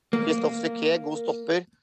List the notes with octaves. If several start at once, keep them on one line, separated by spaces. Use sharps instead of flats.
A#3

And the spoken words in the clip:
Christophe Siquet, god stopper,